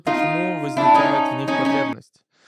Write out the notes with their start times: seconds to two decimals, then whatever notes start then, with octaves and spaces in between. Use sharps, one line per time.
0.07 D#4 F4
0.77 D4 E4
0.94 C#4 D#4
1.48 C#4 D#4
1.65 C#4 D#4